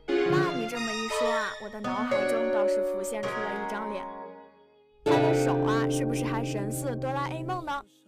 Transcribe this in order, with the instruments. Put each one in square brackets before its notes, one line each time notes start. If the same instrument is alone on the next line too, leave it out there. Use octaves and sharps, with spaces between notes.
[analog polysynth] C#4 F4 G#4 F#5
D3 F3
F5
A#5 D#6 A#6
A4 D#5 B5 C#6
A6 A#6
[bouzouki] B3 D#5
F#3 D4 C#5
F#3 G#3 C#4 A#4
[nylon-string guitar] C3 D#3 D4 F4 A4